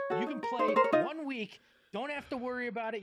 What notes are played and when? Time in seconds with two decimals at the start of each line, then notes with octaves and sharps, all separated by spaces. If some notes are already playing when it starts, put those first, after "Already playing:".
Already playing: C#5
0.10 F#4 A4
0.27 D#4
0.43 A#4
0.59 D#4 C5
0.68 C#5
0.76 A#4 C5
0.84 C#5
0.92 D#4 F4 D#5